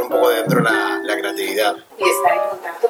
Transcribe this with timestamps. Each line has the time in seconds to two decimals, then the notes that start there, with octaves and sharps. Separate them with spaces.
0.10 D#4 C#5 E5 F5
0.46 D3 D#3 F3 F#3 B3 C#4
0.69 E4 G4 A6
2.01 G4 C#5 B5 C6 D6
2.27 D5 D#5 G#5 D6